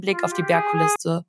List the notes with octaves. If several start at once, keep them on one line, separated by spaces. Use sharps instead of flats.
F4
G4
G4
G#4
G#4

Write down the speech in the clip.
Blick auf die Bergkulisse